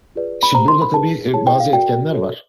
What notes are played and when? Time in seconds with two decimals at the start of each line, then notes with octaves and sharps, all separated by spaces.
0.15 F4 G#4 B4 D5
0.43 B5
0.55 G4 C5 A#5
0.68 C6
0.82 B5
0.94 D#4 G#4 B4 A5
1.33 E4 G#4 C#5 A5
1.47 G5
1.60 F5
1.73 F#4 A#4 D5 G5
2.12 F#4 A4 C#5